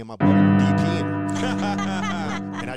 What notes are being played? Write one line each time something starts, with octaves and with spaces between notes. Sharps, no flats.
G#1 G2 C#3